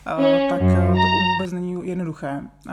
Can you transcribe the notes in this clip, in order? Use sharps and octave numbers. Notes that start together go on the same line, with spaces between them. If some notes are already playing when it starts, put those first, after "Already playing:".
C#4
F#2
A#5